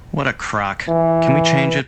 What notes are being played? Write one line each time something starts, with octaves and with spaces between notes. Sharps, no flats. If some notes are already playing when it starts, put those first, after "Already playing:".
E3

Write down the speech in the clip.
What a crock. Can we change it,